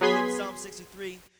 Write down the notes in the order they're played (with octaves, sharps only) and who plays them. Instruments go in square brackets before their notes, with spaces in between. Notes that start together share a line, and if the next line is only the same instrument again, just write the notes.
[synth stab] F#3 B3 G#4 C6 G#6 B6